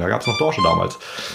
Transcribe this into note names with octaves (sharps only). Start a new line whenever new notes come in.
D6
C6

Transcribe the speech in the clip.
Da gab es noch Dorsche damals.